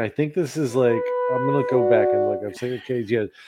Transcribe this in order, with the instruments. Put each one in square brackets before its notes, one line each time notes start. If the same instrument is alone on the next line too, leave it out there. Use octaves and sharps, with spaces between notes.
[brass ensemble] B4
[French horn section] F#4 D5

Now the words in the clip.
I think this is like I'm gonna go back and look. I'm saying okay, yeah.